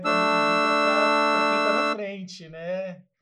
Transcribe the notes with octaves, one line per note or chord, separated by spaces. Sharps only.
A3 D4 E6